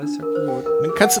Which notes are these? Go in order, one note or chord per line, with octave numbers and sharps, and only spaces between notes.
D4
A#4
C5
G5
A#4
G#4
F#5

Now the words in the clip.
ist ja gut. Dann kannst du